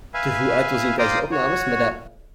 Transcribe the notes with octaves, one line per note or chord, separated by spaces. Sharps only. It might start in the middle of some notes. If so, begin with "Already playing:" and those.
B4 E5 F5 G#5
C5 D5 F5 G5 A#5 D#6
F#4 C#5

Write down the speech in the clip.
er goed uit wil zien tijdens die opnames, maar dat